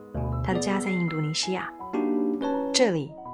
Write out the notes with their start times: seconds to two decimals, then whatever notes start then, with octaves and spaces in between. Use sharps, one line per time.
0.15 D2 B2
0.51 B3 G#4 D5
0.87 C7
1.93 A#3 D4 D#4 F#4 G4
2.41 C#4 B4 C#5 A5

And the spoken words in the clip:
她的家在印度尼西亚。这里